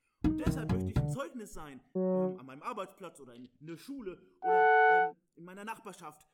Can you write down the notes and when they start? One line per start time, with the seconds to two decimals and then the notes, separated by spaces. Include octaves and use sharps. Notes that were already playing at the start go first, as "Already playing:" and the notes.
0.24 D#4
0.46 D#3
0.69 F#2
0.96 D3
1.95 F#3
4.45 A4 F#5